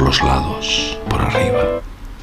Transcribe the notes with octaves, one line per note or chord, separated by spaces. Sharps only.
D4 G#5
A3
D4
A2
B3 C5
D5
E4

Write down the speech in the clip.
los lados, por arriba?